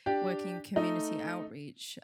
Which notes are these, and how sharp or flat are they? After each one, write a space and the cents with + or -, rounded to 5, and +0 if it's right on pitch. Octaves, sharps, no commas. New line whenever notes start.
D4 +0 G4 +0
A3 +0 D#4 +0